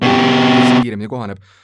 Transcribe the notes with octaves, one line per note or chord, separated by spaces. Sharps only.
B2 G4